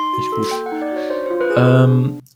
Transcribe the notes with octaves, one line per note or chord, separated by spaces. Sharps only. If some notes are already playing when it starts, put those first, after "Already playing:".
Already playing: D#4 C6
F#4
A4
A#3 G5
F#5
D#4
D5
F#4 C#5
D4 C5
F4 C5
B4
G#4 C5
B3
D4